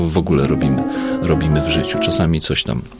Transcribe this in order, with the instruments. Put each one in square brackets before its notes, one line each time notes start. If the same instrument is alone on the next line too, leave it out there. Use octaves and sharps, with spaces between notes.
[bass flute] F#3
G#3
A3
[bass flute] C4 [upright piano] D#4
[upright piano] C#4
C#4
C4
C4
C#4
E4
[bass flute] A3 [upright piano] F#4
[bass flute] A3 [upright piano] E4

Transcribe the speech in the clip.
w ogóle robimy, robimy w życiu. Czasami coś tam